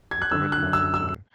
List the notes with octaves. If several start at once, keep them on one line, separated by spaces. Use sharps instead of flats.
G#6
F#6
D3 E6
F#6
F#2
E6
E6